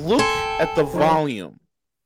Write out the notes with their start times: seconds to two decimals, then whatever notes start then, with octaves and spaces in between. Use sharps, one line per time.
0.19 A4 G5 G#5 C6
0.94 F3 D#4 C#5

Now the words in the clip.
Look at the volume.